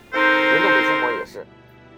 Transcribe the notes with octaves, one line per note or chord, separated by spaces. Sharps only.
C4 D#4 A4 A#4 C5